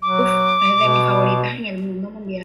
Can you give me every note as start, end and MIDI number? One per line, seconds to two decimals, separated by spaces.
0.02 0.59 54
0.02 1.39 86
0.78 1.56 47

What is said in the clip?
Uf, es de mis favoritas en el mundo mundial.